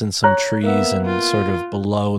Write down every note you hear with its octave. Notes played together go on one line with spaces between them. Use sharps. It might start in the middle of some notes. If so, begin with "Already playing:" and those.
C#5 A#5 F#6
A#3 B3 E5
F4